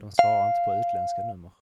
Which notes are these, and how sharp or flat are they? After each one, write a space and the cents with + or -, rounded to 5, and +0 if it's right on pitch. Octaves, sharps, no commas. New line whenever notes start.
F5 -10